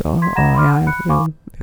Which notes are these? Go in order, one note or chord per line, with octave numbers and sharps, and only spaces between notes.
C6 G#6 B6
F#5 A#5 B5 G#6 A#6 E7
B5 C6 D6 F6
F#5
B5 F#6 C#7
F5 G#5 B5 C#6 D6